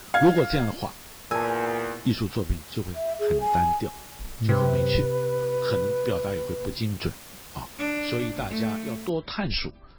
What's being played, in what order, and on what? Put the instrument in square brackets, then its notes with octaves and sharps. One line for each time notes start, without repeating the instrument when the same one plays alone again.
[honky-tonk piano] F5 G#6
[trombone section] E2 [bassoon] A#2 [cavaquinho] G#5 [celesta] A5 E6
[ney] E5
G#4
G#5
[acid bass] C3 [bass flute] B4
[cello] D4
A3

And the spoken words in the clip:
如果这样的话，艺术作品就会很单调，就会没趣，可能表达也会不精准啊。所以大家要多探索。